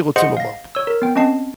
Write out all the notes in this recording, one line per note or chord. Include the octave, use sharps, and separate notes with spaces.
G#4 C5 D#5 F#5 C6 C#7
F5 A#6
C#5 E6
A#4
B3 G5
C4 C#4 D#5 A5 C7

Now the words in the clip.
רוצה לומר פה?